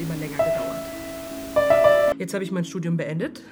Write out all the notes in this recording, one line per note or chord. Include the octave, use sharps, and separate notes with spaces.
E5
D5
E5
D5